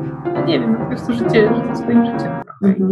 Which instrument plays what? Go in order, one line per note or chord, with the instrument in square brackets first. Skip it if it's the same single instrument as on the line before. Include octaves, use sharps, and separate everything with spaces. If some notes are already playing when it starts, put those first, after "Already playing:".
Already playing: [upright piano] D2 C3 E3
F4
D2 C3 E3 D4 E4
F1 D#2 D#3
F#4
F1 D#2 D#3 D#4 F4
B3
A#3 C4
C#2 C#3 E3 A#3
A#3
C#2 C#3 E3